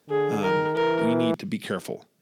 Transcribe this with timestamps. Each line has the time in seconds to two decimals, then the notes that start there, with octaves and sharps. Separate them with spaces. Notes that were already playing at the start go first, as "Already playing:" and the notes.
0.09 D3 G#4
0.42 D#3 A#4
0.76 E3 A#4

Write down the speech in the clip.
um, we need to be careful